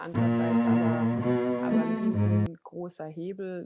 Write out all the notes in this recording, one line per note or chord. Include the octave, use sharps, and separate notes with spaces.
A#2
B2
A3
G#2